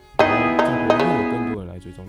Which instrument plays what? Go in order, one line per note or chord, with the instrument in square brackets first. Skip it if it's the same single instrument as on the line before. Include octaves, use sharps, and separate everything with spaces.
[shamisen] D#3 D#4 [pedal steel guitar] B3 E4 G#4
[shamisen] D#3 D#4
D#4
C#3 C#4